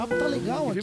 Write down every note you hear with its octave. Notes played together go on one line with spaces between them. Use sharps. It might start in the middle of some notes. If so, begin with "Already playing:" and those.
Already playing: A#3
F3 B4